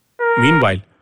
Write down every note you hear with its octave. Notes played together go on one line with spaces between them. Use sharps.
A#4